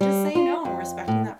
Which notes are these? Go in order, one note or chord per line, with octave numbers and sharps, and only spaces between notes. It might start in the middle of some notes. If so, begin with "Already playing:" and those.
G3
F4
F2
A2